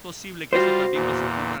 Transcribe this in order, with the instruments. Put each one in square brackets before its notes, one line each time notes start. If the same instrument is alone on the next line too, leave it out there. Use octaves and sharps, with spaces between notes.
[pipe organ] G3 F4 [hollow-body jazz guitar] F#4 C5
[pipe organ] E2 A#2